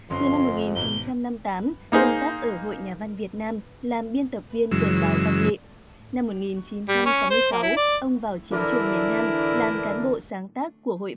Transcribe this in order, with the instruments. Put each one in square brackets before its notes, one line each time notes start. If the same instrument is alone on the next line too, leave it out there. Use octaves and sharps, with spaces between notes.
[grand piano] G1 C#4 [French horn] F2 [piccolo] C6
[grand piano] G#1 B2 [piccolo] G7
[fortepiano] A#3 D#4 G#4 C5
[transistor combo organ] F#2 C#3 E3 F#3 G#3 E6
[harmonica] G3
C#4
C5
A#3
E4
D5
[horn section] D3 E3 D4 E4 A#4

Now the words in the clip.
Từ năm 1958, công tác ở Hội Nhà văn Việt Nam, làm biên tập viên tuần báo văn nghệ. Năm 1966, ông vào chiến trường miền Nam làm cán bộ sáng tác của Hội